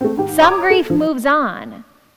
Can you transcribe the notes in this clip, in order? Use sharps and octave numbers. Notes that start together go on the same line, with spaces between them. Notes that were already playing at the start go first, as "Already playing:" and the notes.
A3 C4
G#2 D#3 G4
C#5 A#5 D6 D#6 G#6
A4
F3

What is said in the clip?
Some grief moves on,